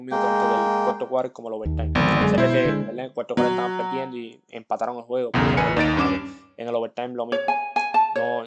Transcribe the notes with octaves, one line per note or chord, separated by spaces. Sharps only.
G#3 A#3 G5
D#2
G#1 D3 F3 B3
F#2 D3 F#3 G#3
B2 E4 C5
D3 G#3
F#3
B1 E2 C#3
A1 B4 G#5 C#7
D#2 D#4 A6 D7
G2 C#4 D6 E7
C#5
G#5
G#5
A5
C#5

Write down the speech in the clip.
minutos, tanto del cuarto cuarto como el overtime. A pesar de que ¿verdad? en el cuarto cuarto estaban perdiendo y empataron el juego, pudieron haberlo ganado. En el overtime lo mismo. No,